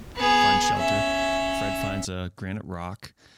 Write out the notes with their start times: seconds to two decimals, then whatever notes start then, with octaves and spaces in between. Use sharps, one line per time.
0.15 B3 G#4
0.77 C#4 E5